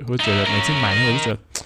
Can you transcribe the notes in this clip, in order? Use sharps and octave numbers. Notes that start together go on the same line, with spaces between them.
D#4 E5
C#4 A#4
A#4 D#5